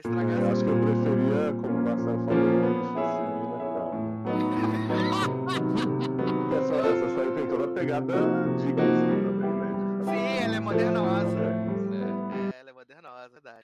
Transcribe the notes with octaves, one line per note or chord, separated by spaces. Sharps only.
A#2
G3 C4
A#2
G3 C4
A#2
F3 A#3 C#4 F4
A#2
F3 A#3 C#4 F4
B3
E4 G#4 C#5 E5
B3
E4 G#4 C#5 E5
A2
F#3 B3 D#4
A2
F#3 B3 D#4
C3
D#3 F#3 B3
C3
D#3 F#3 B3
C4
F4 A4
C4
F4 A4
C3
F3 A#3 D#4 F#4
C3
F3 A#3 D#4 F#4
G3
B3 E4 G4
G3
B3 E4 G4
A2
F3 A3
A2
F3 A3
G3
B3 E4
G3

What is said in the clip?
Estragar É, as acho que eu coisas. preferia, como o Marcelo falou, You Should See Me in a Crown, né? Essa, essa série tem toda a pegada Dickinson também, né? De ficar Sim, ela é modernosa. Né? É, ela é modernosa, verdade.